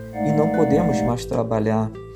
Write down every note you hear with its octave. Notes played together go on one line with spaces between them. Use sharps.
G#3 A3 D#4 D5 F5 F#5